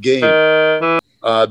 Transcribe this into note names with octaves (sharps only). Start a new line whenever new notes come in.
D#3
E3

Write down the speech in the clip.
game. Uh,